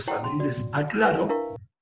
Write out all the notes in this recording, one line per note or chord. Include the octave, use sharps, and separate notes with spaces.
E4 C#5 F#5 G5 C#6
C6
F#4 D5
B4 E5
D4 E4 A#4 F5 C#6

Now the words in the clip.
sano. Y les aclaro